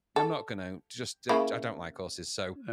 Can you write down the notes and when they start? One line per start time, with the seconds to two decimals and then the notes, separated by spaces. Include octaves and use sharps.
0.16 A4
1.29 C#3 A#3 E4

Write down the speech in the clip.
I'm not going to just. I don't like horses, so yeah.